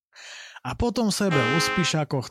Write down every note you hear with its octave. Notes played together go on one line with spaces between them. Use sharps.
G#2 C4 D#5